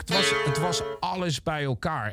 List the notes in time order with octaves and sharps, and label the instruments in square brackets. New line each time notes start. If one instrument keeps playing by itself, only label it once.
[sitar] C#3 A3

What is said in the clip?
Het was, het was alles bij elkaar.